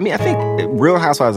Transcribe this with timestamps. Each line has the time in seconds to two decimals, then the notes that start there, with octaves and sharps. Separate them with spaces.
0.19 A2 G#3 G#5
0.39 B5